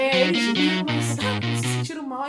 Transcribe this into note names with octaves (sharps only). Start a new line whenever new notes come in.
F#3
A#3
F#3
A#2
G#2
A#2
B2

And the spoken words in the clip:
É, eles riram, mas eles se sentiram mal.